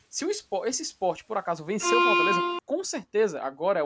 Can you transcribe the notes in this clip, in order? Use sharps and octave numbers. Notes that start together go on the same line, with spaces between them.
F4